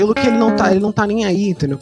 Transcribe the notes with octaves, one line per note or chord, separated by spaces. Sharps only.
C#4
G#3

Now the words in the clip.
O Luke ele não tá, ele não tá nem aí, entendeu?